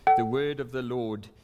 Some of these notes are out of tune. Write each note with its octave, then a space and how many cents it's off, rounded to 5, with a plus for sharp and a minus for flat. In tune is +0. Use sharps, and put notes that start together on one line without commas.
A4 +0 F#5 +40